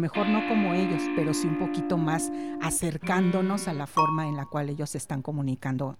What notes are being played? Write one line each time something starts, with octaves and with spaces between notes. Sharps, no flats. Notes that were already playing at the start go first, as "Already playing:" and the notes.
D4 F4
F3 G3 F#4 D7
A#5 C#6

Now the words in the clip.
mejor no como ellos, pero sí un poquito más acercándonos a la forma en la cual ellos están comunicando